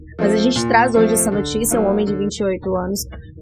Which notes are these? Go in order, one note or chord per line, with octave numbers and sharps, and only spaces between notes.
F3 A3 C4
A#2
F3 A3 C4
D3
F#3 A#3 D#4
D3